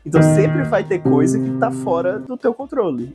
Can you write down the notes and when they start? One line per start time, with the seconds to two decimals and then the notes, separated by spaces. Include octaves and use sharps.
0.16 D#3
1.05 C3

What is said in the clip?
Então sempre vai ter coisa que tá fora do teu controle.